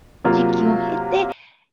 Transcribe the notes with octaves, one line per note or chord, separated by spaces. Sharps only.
C3 F#3 A#3 F4